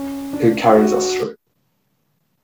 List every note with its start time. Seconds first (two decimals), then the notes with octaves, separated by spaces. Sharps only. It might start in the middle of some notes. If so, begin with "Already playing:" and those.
Already playing: C#4
0.33 D4
0.74 F#4